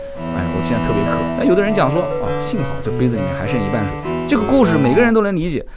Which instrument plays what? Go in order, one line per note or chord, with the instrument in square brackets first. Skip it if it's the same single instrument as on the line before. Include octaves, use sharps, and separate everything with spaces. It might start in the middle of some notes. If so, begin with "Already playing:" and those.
Already playing: [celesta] C#5
[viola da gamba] E2 E3
[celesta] D5
E5
E5
[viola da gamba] D3 [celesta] E5
[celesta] D5
C#5
B4
[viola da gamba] D3 [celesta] B4
[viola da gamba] C#3
[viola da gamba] B2 [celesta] A4
[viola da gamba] C#3 [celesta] C#5
[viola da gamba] D3 [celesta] B4
[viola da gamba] E2 E3 [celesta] F#4
[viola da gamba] F#2 F#3 [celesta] G#4
[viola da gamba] A2 A3 [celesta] B4
[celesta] G#5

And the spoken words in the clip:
哎，我现在特别渴。但有的人讲说，哦，幸好这杯子里面还剩一半水。这个故事每个人都能理解。